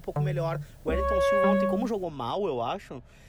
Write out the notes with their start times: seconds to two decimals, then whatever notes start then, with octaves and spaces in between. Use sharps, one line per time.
0.16 D3
0.88 C2 C#5
1.44 G3